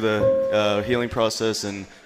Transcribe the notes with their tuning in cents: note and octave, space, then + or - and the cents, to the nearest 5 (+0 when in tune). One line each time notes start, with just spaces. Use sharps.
C5 +40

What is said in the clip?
the uh, healing process, and